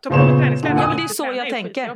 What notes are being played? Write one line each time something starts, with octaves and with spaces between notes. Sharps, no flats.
A#2 C#3 B3 C5 C#5 E7
A#2 D3
F#5 G#5 D#6